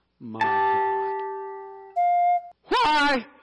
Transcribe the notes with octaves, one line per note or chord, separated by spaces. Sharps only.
G4 A5
F5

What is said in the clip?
my God. Why